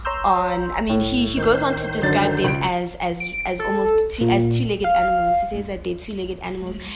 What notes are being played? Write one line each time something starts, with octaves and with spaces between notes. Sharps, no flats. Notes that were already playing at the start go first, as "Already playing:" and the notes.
C#5 A#5 C6 E6 G6
A2
D#3 C5
F#2 D3 A6
C#2 D7
D7
A4
A#2
F5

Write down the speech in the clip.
on. I mean, he, he goes on to describe them as as as almost two, as two-legged animals. He says that they're two-legged animals,